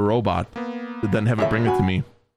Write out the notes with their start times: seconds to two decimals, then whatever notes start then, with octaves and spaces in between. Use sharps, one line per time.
0.56 A#3 B3
1.39 G2 A#2 C#3 A4 C#5 E5
1.66 F#4 F#5 G#5 B5